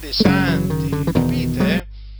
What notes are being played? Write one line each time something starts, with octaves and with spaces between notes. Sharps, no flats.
A3
F#2 C#3 F#3 G#3
E3 F#3
D#3
D3
E3
E2 B2 D#3
F#3 G#3